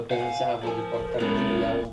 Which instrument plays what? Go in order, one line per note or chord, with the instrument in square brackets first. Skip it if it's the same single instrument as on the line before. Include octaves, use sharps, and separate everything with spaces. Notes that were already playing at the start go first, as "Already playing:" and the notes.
[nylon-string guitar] C5 F#5 [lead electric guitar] F5 [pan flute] G#5
[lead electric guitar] F3 [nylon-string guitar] A4 G#5 [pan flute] A#4
[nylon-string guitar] F#3 B3 E4 [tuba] G#3 [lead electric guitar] C#4 A4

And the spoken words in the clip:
pensavo di portare via un